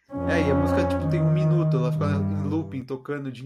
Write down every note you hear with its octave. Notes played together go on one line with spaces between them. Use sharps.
F2 C#4
D#3
G2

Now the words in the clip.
É, e a música, tipo, tem um minuto, ela fica em looping, tocando o dia